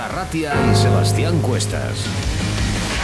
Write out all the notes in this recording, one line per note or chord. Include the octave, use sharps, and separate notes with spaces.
G#1 F#3 A#3 A4 F5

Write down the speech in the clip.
Arratia y Sebastián Cuestas.